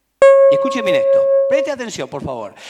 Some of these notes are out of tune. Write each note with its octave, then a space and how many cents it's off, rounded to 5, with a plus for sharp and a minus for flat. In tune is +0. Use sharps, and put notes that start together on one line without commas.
C#5 -25